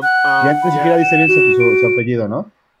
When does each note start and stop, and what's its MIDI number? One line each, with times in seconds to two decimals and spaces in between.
0.02 1.24 78
0.02 0.49 90
0.62 0.94 83
1.02 1.52 100
1.28 1.96 66
1.60 2.02 98